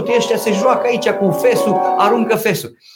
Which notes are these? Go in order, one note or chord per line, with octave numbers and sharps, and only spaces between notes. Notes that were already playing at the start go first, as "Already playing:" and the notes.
A#3 B4 C#5
G3 E5
D4 E5
D5
G3 C#5
D5
B3
G3
D4
G3
C#4
F#3
E4 C#5
F#5
F#3 G5
B3 F#5
G3
E4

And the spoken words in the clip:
te ăștia se joacă aici cu fesul, aruncă fesul